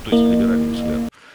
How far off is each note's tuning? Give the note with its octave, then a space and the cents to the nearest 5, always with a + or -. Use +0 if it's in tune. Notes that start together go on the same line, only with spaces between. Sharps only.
A#3 +0 E4 +0 D#5 -45